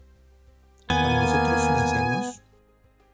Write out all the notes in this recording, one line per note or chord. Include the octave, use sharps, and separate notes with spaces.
E2 D#3 A#3 B3 G#5